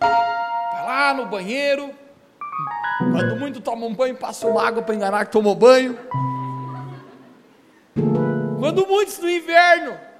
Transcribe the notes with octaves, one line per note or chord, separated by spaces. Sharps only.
F5 A#5
D6
C#6 D#6
G#5 A#5
A#5 B5 F#6 G#6
C3 D#3 F3 F#3 G#3 B3
A#2 B4 C5 F#6 G#6
A#4 E5
C3 B5
D3 F3 A3 A#3 G#4 A4
B4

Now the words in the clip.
Vai lá no banheiro, quando muito toma um banho, passa uma água para enganar que tomou banho. Quando muitos no inverno